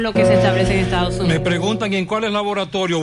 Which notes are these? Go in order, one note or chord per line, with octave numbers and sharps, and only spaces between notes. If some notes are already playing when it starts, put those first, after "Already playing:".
A#2 F#3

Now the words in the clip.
lo que se establece en Estados Me Unidos. preguntan ¿y en cuál es laboratorio?